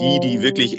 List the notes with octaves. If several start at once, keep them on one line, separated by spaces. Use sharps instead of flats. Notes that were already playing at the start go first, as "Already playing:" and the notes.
Already playing: F3
G3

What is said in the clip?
die, die wirklich